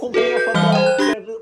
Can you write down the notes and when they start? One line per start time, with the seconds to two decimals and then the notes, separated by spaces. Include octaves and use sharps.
0.14 F#4 A4 B4 E5
0.37 G6
0.54 E3 G3 D#5 F5 F6 G7
0.72 C5 G5
0.86 F#6
0.98 D4 G4 B5 C6 G#6 A#6